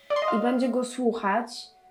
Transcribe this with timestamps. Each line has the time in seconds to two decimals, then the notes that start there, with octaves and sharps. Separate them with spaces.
0.10 D5
0.16 C6
0.22 D#5
0.28 F5